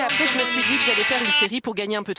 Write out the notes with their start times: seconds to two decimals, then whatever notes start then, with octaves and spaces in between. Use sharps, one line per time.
0.10 D#3 G3
0.39 E4
0.63 A2
0.82 B3 C#4
1.00 A3 G4
1.25 D4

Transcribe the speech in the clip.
Après, je me suis dit que j'allais faire une série pour gagner un peu de